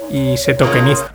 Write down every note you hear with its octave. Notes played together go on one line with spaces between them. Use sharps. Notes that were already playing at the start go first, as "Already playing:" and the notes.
Already playing: C#5
C#3 A#3 C#4 F4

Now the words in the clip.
y se tokeniza,